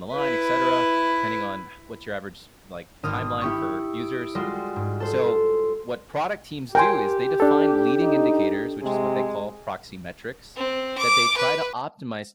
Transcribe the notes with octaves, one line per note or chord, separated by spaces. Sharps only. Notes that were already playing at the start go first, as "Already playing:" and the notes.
E4 B4
G#1 D#6 F6
E4 G4 C#6
D7
G3 G#3 F4 F#4
G#2
A4 C5
G4 A#4 G5 G#5 C6
D4 A4
D#4
C3 G#3
C4
D6
B4